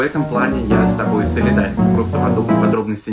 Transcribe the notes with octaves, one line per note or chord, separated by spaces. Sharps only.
D#3
G#3 C#4
C2
A#2 F#3 A#3 D4
A#2
F#3 A#3
E2
C#3 E3 G#3
B1
A2 F#3 A#3
F#2
D3 F#3 B3
A#2
F3 G#3 C4 E4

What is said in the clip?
этом плане я с тобой солидарен. Я просто подобных подробностей